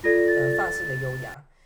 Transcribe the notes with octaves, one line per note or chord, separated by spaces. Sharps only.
F4 A4 D5 A#6
A6
A6